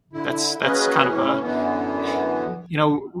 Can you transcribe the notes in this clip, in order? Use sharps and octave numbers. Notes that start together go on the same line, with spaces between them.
D3 E4
F#3 A#3 C#4 G#4 B4 D#5
A2 E3 C#4
F#2 D3 E3 B3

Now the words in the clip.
that's that's kind of a you know